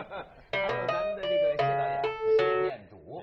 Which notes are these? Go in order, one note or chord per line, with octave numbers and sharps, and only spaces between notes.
G3
B2
D#5
D5
C#3
A4
F#3